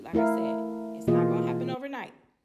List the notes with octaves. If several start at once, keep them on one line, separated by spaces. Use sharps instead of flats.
A3 E4 A#4 F5
B2 E3 A#3 F4 G#4 D#5